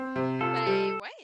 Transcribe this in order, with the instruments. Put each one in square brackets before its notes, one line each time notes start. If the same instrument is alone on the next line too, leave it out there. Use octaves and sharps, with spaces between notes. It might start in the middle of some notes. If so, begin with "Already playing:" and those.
Already playing: [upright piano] C4
C3
[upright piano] F4 [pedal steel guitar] A4
[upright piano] G3